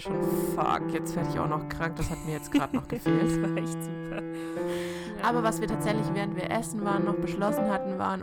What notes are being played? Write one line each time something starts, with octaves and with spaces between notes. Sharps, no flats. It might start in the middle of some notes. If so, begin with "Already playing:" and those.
G3
F3
E3
F3
E3
D3
E3
F3
E3
D3
E3
D3
E3
F3
E3
F3
D4
C4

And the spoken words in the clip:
schon, fuck, jetzt werde ich auch noch krank. Das hat mir jetzt gerade noch gefehlt. Das war echt super. Ja. Aber was wir tatsächlich, während wir essen waren, noch beschlossen hatten, waren,